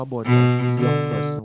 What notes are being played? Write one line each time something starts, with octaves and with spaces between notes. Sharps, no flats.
B2
D3